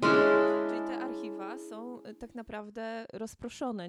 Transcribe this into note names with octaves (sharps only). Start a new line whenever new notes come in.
G#3 C#4 D4 E4